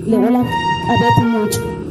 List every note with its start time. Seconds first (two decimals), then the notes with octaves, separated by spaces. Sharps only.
0.13 B3
0.46 A#5
0.85 A#5
1.25 A#4